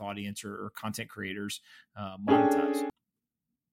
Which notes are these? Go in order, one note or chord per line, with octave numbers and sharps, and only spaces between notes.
C#4 D4 G#4 A4 G5